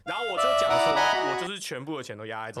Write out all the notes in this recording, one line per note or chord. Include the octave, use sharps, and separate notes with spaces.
F5
D5 E5
E4 D5 F#5 A#5 D6 D#6
D#5 F#5 G#5 A#5 B5
F#4